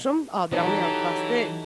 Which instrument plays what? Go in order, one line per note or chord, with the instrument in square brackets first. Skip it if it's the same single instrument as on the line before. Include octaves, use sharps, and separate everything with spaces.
[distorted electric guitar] E3 [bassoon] F#3 [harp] D#4 [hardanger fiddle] G4 A4